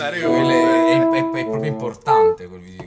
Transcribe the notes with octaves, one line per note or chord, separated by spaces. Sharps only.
E2 B2 B3 E4
A2 A3
A4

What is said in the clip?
andare è, è- è- è proprio importante quel.